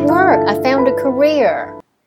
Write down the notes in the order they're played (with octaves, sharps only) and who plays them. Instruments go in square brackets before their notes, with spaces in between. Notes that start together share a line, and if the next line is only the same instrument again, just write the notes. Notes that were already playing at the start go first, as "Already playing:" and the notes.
Already playing: [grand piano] G2 D3 A3 E4 E5
F4 F5
A4 A5
B4 B5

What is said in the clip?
work, I found a career.